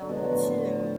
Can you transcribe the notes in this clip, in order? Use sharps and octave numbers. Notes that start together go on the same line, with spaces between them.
D3
B2
F#3
F3
A2